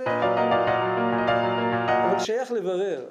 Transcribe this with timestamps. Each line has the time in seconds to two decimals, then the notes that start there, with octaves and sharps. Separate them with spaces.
0.06 A#2 B4 D#5
0.22 F#3 D5 F5
0.37 A#3 D#5 F#5
0.51 A#2 D5 F5
0.67 A#2 D#5 F#5
0.82 F#3
0.97 A#3
1.12 A#2
1.18 D#5
1.27 A#2 D5 F5
1.43 F#3
1.58 A#3
1.72 A#2
1.88 A#2 D#5 F#5
2.03 F#3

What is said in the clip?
אה, אבל שייך לברר.